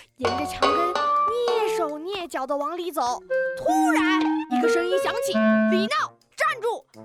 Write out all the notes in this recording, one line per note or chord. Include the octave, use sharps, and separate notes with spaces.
F#3 F#4
C#3 B4 C#5 D#6
D4 D6
F#4 A4
C5
D#4
B3
A#4
C#5
A3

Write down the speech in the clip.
沿着墙根蹑手蹑脚地往里走。突然，一个声音响起：“李闹，站住！”